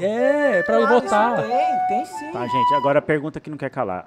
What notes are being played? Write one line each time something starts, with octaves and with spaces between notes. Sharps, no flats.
D5
G4
C#5
F#5
A5
B5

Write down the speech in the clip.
É, pra ir Claro, votar. Isso tem, tem sim. Tá, gente, agora a pergunta que não quer calar.